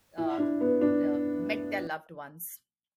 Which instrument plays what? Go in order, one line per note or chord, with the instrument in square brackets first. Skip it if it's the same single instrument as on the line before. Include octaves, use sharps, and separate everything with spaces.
[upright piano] E4
D4
B3
D4